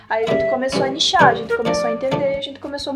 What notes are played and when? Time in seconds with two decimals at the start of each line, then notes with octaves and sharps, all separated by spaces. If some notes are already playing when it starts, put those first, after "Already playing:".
0.23 F5
0.27 C#3 G3 A#3 E4 E5
0.72 A2 E3 G3 C#4 E4
1.19 A2 E3 G3 C#4 E4 D5
1.50 A#4
1.65 A2 F3 A3 D4 D5
2.12 A2 F3 A3 D4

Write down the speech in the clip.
Aí a gente começou a nichar, a gente começou a entender, a gente começou a